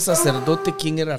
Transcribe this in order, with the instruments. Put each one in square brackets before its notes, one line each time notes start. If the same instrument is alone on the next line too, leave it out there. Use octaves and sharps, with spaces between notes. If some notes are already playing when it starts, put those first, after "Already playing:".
[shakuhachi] E5
F4
G4
G#4
G4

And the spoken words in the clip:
sacerdote, quién era